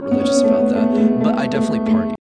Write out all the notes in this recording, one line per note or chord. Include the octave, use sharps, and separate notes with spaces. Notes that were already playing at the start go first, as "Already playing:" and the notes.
Already playing: C#4
B3
C#4
A3
B3
A3
G#3
A3
A3
A3
A3